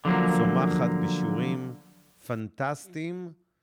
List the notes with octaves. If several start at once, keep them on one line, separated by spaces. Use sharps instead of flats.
D3 F3 F#3 A#3